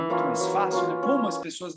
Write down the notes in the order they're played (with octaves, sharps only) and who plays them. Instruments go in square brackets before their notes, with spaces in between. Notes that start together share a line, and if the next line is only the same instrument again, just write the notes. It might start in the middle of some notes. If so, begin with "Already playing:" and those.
Already playing: [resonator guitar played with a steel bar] E3
[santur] A#3 C#4 F4
F#3
A#3 C#4 F4
C#4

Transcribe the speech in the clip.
muito mais fácil, né, como as pessoas